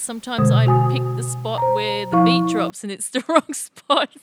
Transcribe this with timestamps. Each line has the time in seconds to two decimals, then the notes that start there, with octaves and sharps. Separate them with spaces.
0.38 B2 D3 G#3 C5 D#6
0.67 F#4 G#5 D#6
1.58 C5 A#5
2.12 F3 E4 F5 C#6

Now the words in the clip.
Sometimes I pick the spot where the beat drops and it's the wrong spot.